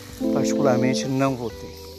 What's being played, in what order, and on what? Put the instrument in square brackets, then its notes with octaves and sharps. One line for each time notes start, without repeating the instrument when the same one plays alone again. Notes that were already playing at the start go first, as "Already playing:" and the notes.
[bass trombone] A3 [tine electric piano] C4 E4 [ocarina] C5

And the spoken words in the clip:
particularmente não votei.